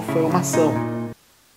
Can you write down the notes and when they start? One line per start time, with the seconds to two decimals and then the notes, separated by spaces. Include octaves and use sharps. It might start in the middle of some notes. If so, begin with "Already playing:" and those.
Already playing: A2
0.09 C#3 E4
0.30 C#3
0.53 A#2 D#4
0.76 A#2